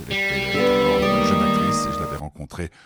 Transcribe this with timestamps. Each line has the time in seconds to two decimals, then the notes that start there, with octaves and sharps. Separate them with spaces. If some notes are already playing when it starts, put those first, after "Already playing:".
0.12 G3
0.54 D3 B3 E6
1.02 D#3 G#3 A#3 D5 D#6